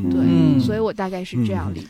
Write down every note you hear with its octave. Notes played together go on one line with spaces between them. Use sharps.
F2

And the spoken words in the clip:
对，所以我大概是这样理解。